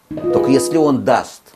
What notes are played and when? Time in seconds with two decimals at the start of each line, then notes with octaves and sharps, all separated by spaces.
0.11 D#4
0.17 D#5
0.24 F4
0.30 B4
0.37 G#4